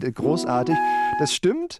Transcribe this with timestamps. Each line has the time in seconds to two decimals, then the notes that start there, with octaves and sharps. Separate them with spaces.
0.21 B3 E4 F#4
0.55 F#4
0.70 G#5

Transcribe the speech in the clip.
Ja. Großartig. Das stimmt.